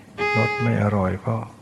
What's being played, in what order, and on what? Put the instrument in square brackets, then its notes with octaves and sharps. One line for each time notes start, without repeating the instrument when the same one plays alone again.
[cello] G#4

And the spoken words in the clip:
รสไม่อร่อยก็